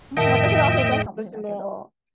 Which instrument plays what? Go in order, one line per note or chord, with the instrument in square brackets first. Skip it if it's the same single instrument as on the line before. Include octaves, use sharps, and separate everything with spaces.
[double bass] F2 A2 [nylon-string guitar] D#3 F#5 A5 [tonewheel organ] D#5 G5 [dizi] E5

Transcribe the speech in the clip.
私が忘れたかもしれないけど、